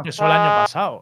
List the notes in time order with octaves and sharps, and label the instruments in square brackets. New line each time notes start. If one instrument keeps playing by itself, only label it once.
[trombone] G#3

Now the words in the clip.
empezó el año pasado.